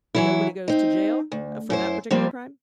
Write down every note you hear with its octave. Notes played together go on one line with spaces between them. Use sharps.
E3 F#3 E4
C4 D#4
D2
F#2 E4 C5
F3 G3 A#3 C4